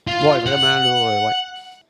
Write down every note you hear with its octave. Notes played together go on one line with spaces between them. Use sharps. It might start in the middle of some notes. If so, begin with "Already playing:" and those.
F4
F#5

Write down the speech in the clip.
Oui, vraiment. Là, ouais.